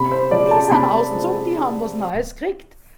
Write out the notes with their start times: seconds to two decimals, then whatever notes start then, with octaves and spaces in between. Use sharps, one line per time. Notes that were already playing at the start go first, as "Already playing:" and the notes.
Already playing: C3 B5
0.11 C5
0.31 F3 G#3 D5
0.51 A5
0.71 C3 B5
1.11 F3 G#3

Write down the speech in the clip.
Die sind ausgezogen, die haben was Neues gekriegt.